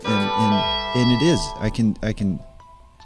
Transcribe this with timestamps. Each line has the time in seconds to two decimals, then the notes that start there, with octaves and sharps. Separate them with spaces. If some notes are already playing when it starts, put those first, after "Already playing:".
0.05 G3 A4 B4 A5
0.52 E5